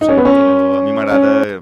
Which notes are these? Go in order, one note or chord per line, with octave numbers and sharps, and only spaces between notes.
D#4
C#4
B3
C#4
C#4